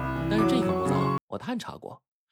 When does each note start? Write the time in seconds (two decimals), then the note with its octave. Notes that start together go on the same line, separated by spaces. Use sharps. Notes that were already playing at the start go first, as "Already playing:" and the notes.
Already playing: C2
0.15 E3
0.38 F#3 D6
0.62 F#3
0.69 C#6
0.85 C#3
0.95 C6
1.01 C#6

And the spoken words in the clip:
但是这个墓葬啊，我探查过，